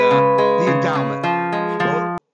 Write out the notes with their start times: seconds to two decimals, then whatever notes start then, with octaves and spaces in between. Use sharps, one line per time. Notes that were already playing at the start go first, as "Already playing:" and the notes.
Already playing: G#3 B4
0.11 C#3
0.38 G#3
0.67 C#3
0.95 C#3
1.23 F3
1.52 G#3
1.80 F3